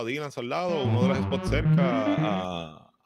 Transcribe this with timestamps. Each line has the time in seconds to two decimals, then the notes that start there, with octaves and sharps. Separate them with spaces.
0.69 G3
0.85 A2
1.01 F#3
1.15 G2
1.31 F#3
1.47 A1
1.65 D#3
1.77 F3
1.92 C4
2.06 D4
2.18 D#3
2.30 F#3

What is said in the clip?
a Dylan al lado, uno de los spots cerca a,